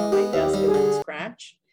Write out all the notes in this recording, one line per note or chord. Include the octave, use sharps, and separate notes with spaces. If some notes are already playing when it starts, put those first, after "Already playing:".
Already playing: G#3
B3 G4
D#2
G4
G3
G#4
D3